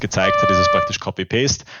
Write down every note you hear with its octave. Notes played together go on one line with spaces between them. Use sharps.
D5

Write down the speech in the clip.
gezeigt hat, ist es praktisch Copy-Paste.